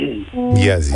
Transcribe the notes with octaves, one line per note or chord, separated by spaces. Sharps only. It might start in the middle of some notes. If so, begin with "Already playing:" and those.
B3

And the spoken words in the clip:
Ia zi.